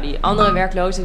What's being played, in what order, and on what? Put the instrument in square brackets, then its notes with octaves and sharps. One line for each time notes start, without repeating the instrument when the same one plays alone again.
[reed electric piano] C3 F3 A3
[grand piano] D#6